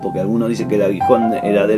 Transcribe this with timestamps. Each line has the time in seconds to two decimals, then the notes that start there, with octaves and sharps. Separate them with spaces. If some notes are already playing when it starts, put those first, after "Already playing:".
Already playing: G5
0.13 D2
0.57 C3 F3
1.00 G2 G5
1.22 F5
1.36 F5
1.43 F3 G#3 D#5